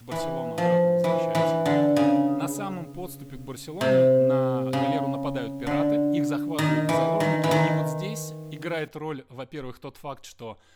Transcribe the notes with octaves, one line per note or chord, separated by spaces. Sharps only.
E3
F3
E3
E3
D3
C#3
C3
C#3
D3
D#3
E3
D#3
E3
D#3